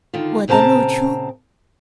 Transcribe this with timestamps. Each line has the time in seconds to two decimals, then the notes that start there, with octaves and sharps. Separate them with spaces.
0.13 D3 D#3 F4
0.48 A#2 C#3 C4 B4 A5 A#5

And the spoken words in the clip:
《我的露出》。